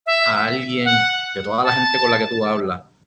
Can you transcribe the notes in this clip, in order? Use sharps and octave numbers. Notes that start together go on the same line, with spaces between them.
E5
F#5
A5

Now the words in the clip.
a alguien de toda la gente con la que tú hablas?